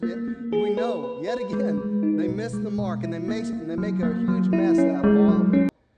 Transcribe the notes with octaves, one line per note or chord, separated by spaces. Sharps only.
A#3
A#3
G#4
B4
B4
B4
G#3
G#3
D#4
B2
G#3
B2
E4
A#3
A#3
F#3
A#3
F#3
E4
C#4
G#3
F#3
C#4